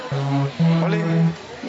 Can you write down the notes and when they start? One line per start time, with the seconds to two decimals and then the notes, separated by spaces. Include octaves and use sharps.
0.12 C#3
0.59 E3